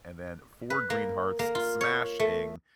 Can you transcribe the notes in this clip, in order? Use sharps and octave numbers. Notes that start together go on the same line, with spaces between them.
B4
A#3
A#3
F4
C#5
A3